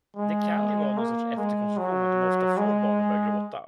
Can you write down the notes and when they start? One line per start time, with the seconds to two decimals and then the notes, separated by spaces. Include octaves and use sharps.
0.17 G#3
0.97 A#3
1.37 G#3
1.77 F#3
2.57 G#3